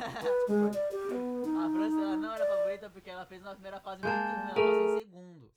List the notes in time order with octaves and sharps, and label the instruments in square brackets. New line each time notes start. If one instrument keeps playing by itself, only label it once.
[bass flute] B4
G#3
D5
G4
B3
D#4
D5
[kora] G#3 A#3 [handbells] A5 G6
[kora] A3 [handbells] G#4 A#4 A#5